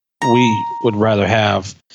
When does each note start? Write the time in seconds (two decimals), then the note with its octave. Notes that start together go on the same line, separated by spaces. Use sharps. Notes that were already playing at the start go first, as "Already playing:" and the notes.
0.22 A#5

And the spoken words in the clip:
we would rather have